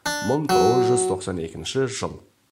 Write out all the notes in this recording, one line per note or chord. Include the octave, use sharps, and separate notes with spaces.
D4
F#3